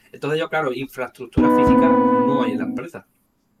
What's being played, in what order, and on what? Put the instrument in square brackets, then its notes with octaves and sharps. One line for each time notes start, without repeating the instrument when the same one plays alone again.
[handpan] B3 D#4 [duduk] B4
[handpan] A#3 C4